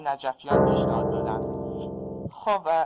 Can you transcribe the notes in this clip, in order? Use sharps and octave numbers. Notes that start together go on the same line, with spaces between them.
C2 F2 D3 G#3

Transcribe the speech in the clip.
نجفیان پیشنهاد دادن. خب